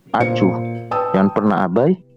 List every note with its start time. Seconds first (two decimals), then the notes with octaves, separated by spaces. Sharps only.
0.20 A#2 C5 C#7
0.91 B4 G5 A5 D#6 E6